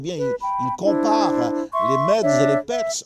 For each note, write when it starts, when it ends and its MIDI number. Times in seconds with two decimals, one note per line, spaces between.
0.17 0.34 71
0.41 0.74 79
0.41 0.74 83
0.84 1.62 62
0.84 1.62 64
0.84 1.62 72
1.72 2.11 76
1.72 2.11 84
1.72 2.11 85
2.21 2.57 62
2.21 2.57 73
2.21 2.57 76
2.70 2.92 76